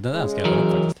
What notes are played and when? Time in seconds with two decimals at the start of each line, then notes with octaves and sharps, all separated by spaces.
0.13 C#3 G#3
0.45 E3 F#3 A#4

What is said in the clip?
Den där ska jag kolla upp faktiskt.